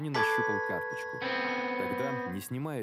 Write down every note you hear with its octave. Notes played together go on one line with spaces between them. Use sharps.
A4 B4 C#6 D6 G#6 B6
B3 C4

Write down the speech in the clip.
не нащупал карточку. Тогда, не снимая